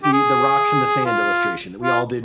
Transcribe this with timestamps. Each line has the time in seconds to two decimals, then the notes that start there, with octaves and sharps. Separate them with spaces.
0.03 G4
0.13 G#4
1.06 F4
1.83 F4